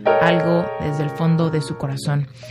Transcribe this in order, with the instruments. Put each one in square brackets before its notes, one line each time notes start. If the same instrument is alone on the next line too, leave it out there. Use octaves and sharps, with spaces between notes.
[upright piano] A4 A#4 C#5 D#5 G5